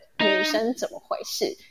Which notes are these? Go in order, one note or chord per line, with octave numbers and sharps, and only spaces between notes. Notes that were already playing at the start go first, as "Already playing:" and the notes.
D#4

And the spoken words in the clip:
女生怎么回事？